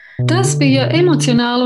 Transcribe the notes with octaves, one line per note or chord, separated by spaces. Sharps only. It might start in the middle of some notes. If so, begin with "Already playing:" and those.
B2
D3
B2
D3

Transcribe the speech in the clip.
Tas bija emocionāli